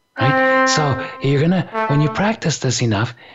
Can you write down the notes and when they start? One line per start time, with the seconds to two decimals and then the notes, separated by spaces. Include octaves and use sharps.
0.20 C4
1.73 A3